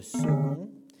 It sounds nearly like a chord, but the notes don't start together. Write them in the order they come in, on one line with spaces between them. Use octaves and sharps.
B3 D#3 A3 D3